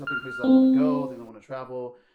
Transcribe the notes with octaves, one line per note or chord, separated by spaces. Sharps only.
F6
C4